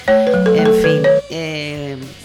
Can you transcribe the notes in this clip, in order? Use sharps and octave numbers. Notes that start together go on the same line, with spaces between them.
A3 C#5
B4
F#3
A4
A3
A4
D#3 B4
C#5